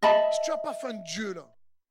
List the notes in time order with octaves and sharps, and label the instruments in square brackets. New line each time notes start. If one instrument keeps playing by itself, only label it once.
[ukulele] D#5 E5 A5 B5